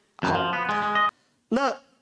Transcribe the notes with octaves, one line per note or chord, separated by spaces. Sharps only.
F#2
F3
B3
G#3
G#3
D#5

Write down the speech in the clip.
好，那